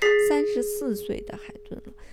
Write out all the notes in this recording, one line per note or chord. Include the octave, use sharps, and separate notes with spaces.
G#4 A6 B6 C7